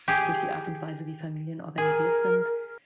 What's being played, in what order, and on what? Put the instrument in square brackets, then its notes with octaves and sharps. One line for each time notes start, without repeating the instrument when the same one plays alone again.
[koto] G4 G#4
[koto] G#4 [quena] A#4